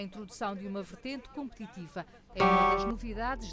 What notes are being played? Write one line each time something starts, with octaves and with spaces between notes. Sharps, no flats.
F#3 G3 G4 C#6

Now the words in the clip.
introdução de uma vertente competitiva é uma das novidades